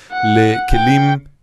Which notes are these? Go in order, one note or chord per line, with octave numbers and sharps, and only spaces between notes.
F#5
G5